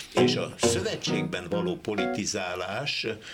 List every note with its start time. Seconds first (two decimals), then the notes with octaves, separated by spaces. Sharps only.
0.17 G#2 B2 D#3 F#3 B3 D#4
0.63 F#2 A#2
1.07 D#3 F#3 B3 D#4
1.53 F3
1.98 B3 F#4 C#5 F5